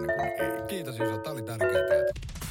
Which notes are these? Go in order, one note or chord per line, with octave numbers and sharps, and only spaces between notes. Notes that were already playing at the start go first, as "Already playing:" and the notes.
Already playing: F4 A4 C#5
E5
F5
F#5
E4 A4 C#5
E4 A4 C#5
F#4 B4 E5
C#5
D5